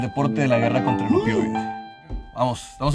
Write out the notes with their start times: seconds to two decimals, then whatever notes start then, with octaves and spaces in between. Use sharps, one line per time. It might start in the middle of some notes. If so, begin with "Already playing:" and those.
Already playing: G5
0.19 A2
0.50 G2 D#5
0.62 F5
0.76 G5
0.87 A5
1.21 A2
1.55 G5